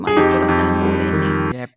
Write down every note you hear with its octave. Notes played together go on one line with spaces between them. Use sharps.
G#4
F2 D#4 G4
F2
G3
D#3